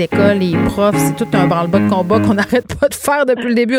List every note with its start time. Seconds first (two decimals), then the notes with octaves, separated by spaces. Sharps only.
0.12 G#2 F3 A#3 C#4 G#4
0.53 G#2 F3 A#3 C#4 G#4
0.93 D#3 C#4 G#4
1.33 D#3 C#4 G#4
1.73 G#2 G#3 D#4
2.12 G#2 G#3 D#4